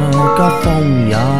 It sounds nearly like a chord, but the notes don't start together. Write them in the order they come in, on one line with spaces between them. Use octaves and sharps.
C#6 A5 A#4 E6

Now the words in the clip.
急，风也